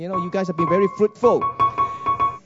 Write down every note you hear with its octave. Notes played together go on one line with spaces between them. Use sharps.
C#6
C#6
C6
C#6
C#6
C#6
C#6
C#6
C#6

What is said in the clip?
You know, you guys have been very fruitful.